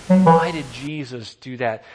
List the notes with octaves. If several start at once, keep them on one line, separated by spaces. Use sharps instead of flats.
F#3
E3